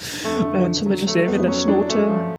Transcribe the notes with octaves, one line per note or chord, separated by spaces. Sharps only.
F2 A3
D3
D3
F#3
F#3 A3
F2 B3
F#3 C#4
F#3 D4
F#2 A3
F3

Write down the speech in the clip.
Ja, und zumindest eine Fußnote